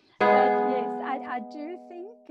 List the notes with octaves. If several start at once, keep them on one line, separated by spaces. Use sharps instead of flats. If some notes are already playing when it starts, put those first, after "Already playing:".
G#3 B3 G#4